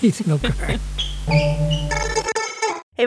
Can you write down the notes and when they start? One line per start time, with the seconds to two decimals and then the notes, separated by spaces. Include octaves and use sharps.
0.41 G1
1.28 D3 D#3 D4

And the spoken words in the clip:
niet in elkaar. Hey,